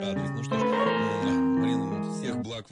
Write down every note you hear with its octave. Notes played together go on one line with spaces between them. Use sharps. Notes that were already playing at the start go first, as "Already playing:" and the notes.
Already playing: G3
C#3
A3 C5
B4
A#4 C5
C#5
E3 A#4 C5
C4
E3
G#3
B2